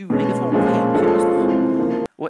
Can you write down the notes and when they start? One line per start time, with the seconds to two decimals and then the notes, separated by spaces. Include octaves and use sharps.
0.10 B2 G#3 C#4
0.52 A#2 F3 G#3 C#4
0.94 F3 G#3 C#4 F4 A4
1.36 C3 E3 G#3 C4
1.78 C#3 F3 A#3